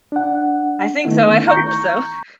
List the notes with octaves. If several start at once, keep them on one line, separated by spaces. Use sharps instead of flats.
D4 F#5
D#3 A3 B3 D#4 E4
A#5 C#6 G6